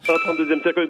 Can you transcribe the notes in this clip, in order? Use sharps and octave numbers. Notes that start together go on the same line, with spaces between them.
D7
E7
E6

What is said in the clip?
Un 32e.